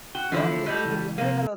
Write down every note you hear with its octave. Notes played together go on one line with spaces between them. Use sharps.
F#4 G5
D3 E3 F3 E4
C#5
A2 G3 D5 D#5
C#2 E3
C3 F3 A#3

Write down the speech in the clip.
לא מגילוי ער, אלא